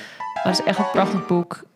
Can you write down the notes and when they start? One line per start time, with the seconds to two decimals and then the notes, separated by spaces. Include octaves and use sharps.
0.20 A5 B5
0.36 E5 F5 G5 G#5
0.49 D#4 G4 A#5
0.76 C#5 F#5 G#5 A5 B5 C#6
0.95 G3 A3 A#3 D#4 G4 G#4
1.16 D6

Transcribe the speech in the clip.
Maar het is echt een prachtig boek.